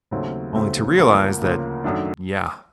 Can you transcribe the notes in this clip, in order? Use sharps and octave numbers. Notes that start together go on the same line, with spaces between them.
D#2 C#3 F#3 A3 C4
D#2 C#3 F#3 A3 C4
D2 C#3 F3 A#3
D2 C#3 F3 A#3
F#2 D#3 F#3 A3 D4